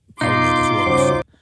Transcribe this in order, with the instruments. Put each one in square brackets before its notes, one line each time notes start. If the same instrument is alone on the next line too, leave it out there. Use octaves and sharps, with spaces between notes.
[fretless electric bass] B2 [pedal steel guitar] D#4 F4 [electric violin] C6 D6
[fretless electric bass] G2 C#3 [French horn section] C#4 F#4 C5